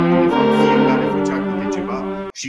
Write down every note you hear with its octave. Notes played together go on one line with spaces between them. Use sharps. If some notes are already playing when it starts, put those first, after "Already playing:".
Already playing: F3 C4
D3 A3 C4 G4 A#4
G3 D4
G3